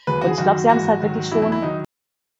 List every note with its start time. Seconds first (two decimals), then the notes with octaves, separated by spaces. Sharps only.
0.07 D#2 C#3 F#3 B4
0.21 F#4
0.28 G#4
0.38 F#2 D#3 F#3 F#4
0.69 G#2 E3 F#4
1.00 G#2 D#3 F#3
1.31 E2 B2 F#3 E4
1.42 E4
1.52 E4
1.62 D#3 F#3 D#4